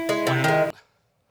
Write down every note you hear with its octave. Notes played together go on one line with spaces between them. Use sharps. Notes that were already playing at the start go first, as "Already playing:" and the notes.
Already playing: E4
G#3
C3
D#3 G#3